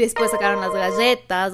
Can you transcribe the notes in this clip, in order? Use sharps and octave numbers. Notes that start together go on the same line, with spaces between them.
A#4 D#5 C6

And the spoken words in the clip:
después sacaron las galletas,